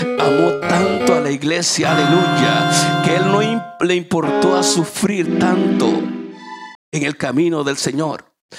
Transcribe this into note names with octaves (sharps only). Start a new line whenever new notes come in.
B3
D3 C#4 G#4
G2 F3 G#3
F#2 A#2 A3 F5
F3 B3
D3 E3 F#3 C5 F5
G#3 C#4
F3 G3 B3 D#4 E4 G4
A5 B5